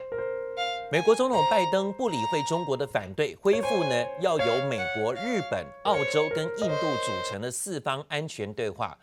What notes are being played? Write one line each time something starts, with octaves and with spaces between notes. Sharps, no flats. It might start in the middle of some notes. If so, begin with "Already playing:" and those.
Already playing: C5
A#4
C5
F5
G#5
C5 A#5
A#5
C#5
C5 G#5
C#5 F5
F#5
F5
A#4
C5 C#5
A#4
D#5
C5 C#5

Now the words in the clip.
美国总统拜登不理会中国的反对，恢复呢要由美国、日本、澳洲跟印度组成的四方安全对话。